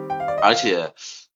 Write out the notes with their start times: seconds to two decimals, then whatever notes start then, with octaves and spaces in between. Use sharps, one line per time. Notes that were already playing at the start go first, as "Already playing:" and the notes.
Already playing: D#3 G3 C4 G4
0.10 G5
0.20 F5
0.28 D5
0.38 D#5
0.48 F5